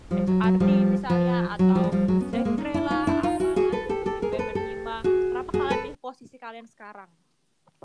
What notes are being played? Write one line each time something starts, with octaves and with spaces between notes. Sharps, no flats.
F3 G3
F#3
F#3
F3 G3
F3
F#3
F3 G3
G#3
F3 G3
F#3 G#3
B3 C#4
A#3 C4
G#3 A#3
C#4 D#4
D4 E4
D#4 F4
D4 E4
D#4 F4
E4 F#4
F#4 G#4
A4 B4
G4 A4
G4 A4
G#4 A#4
C5
A4 B4
G4 A4
F#4 G#4
F#4 G#4
A4 B4